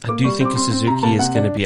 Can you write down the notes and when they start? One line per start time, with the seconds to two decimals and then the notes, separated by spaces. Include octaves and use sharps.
0.09 A#3 D6
0.24 G3 C#6
0.40 C4 D6
0.56 C4 C6
0.71 C4
0.87 C3 A#5
1.03 A#3 A5
1.19 C3 F#5
1.35 D4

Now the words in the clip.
I do think a Suzuki is going to be